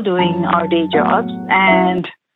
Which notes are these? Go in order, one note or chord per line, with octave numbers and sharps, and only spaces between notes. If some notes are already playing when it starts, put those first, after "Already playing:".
F#2 E3 C#4 A5
A2 F#3 B3 F#5
F#2 F#3 C#4 E4 E5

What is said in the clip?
doing our day jobs, and